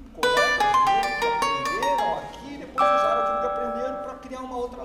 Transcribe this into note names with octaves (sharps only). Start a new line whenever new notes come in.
B4
D5
G#4
C6
G4
D5
A#4
C#5
D5
A#5
G#4
D5 G5 D6 E6